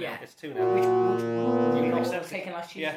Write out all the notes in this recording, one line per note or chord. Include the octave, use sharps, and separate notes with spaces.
A#2 F#4
B3